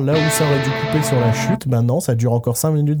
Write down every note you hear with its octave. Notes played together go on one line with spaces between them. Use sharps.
C2 A3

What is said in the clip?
Là où ça aurait dû couper sur la chute, maintenant ça dure encore cinq minutes